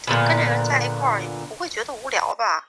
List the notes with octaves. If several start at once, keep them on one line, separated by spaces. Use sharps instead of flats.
A#2 D3 B3